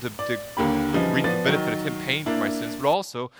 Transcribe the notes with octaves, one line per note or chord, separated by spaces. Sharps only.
D5
D#2 D3 A#3 G4 B5
C#3 E3 F3 G3 D#4
F3 B3 D5 A6
D#3 F#3 D#4
A#3 D4 E4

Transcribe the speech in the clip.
to, to reap the benefit of Him paying for my sins, but also